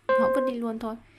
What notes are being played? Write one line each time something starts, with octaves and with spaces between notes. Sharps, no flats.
C5